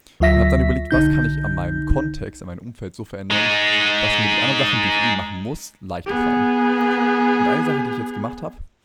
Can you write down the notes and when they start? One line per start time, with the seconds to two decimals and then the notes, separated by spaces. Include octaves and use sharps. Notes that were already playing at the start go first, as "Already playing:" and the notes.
0.20 D2 F#3 F4 E5 A#6 B6
0.91 B1 D3 D#4 G6
3.31 G#3 D#4
6.07 B3 G#4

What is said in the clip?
Und habe dann überlegt, was kann ich an meinem Kontext, an meinem Umfeld so verändern, dass mir die anderen Sachen, die ich eh machen muss, leichter fallen. Und eine Sache, die ich jetzt gemacht habe